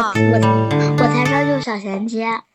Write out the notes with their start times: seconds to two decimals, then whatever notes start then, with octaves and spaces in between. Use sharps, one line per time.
0.15 A2 A4
0.42 G3
0.71 D3
0.98 D4
1.25 A4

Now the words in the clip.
我我才上幼小衔接。